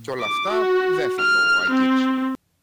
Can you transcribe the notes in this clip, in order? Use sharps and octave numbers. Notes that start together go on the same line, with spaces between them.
D6
F#4
F6
C4